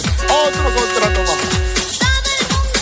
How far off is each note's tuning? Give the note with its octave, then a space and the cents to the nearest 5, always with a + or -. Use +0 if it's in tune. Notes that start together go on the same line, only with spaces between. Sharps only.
F#4 +0 C#5 +0